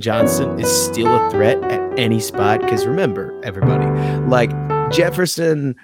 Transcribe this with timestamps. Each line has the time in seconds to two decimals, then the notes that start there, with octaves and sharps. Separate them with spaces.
0.12 D5
0.20 F#2 E3 B3 C#5
0.63 B4
1.05 A4
1.34 G4
1.62 F#4
1.91 G4
2.34 F#4
2.41 G4
2.48 F#4
2.55 G4
2.62 F#4
2.77 G4
3.62 D2 D3 G3 B3
4.70 A4
4.91 B4